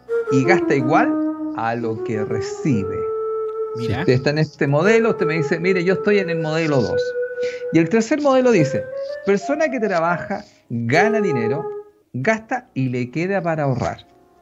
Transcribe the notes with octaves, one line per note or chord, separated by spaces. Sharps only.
A#4
A4
F4
E4
D#4
E4
F#4
G4
G4
G#4
G4
A#4
A4
A#4
A4
A4
G#4
A4
A4
B4
B4
C5
C5
C5
C#5
D5
F5
E5
F5
E5
E5
D#5
G#4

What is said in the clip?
y gasta igual a lo que recibe. Si usted está en este modelo, usted me dice, mire, yo estoy en el modelo 2. Y el tercer modelo dice, persona que trabaja, gana dinero, gasta y le queda para ahorrar.